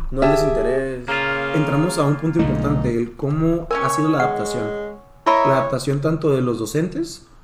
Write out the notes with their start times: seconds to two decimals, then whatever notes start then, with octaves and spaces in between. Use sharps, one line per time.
0.22 G4 G#4 E5 A5
1.08 C#3 A#3 F4
2.39 B1 D3 A3 D#4
3.71 C#4 A#4 C#5 G#5
4.20 G#3 F#5
5.26 E4 A#4 C#5 D#5 E5 B5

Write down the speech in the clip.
No el desinterés. Entramos a un punto importante, el cómo ha sido la adaptación la adaptación tanto de los docentes